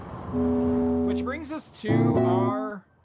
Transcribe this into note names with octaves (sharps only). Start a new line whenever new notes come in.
E2
A#2 D3 C4 E4
A#2 F#4 E5